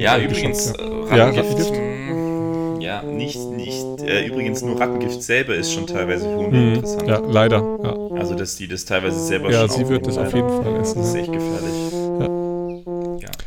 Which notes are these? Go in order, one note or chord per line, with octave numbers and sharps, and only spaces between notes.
G#3
A3
G#3
E3
D3
B2
C3
D3
C3
B2
E3
F3
G#3
A3
G#3
A3
A3
G#3
F3
E3
D3
C3
C3
B3
A3
F3
E3
E3
F3
F3